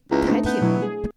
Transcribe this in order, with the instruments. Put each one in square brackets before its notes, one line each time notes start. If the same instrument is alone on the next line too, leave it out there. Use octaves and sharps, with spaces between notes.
[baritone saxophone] C#2 [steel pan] E4 B4 A#5
[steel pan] A3 D4 C5 [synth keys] D#4
[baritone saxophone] B3 [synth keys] G6
[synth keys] B2 F#3 E4
G#4